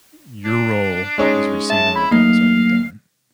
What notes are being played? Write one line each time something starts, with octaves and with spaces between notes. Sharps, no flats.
D4
G#3 C#4 D#4
E5 A5
E4 B5
F#3 A3 A#3 D#4 F5